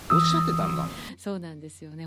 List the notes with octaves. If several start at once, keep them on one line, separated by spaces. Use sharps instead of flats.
E3 D#6 E6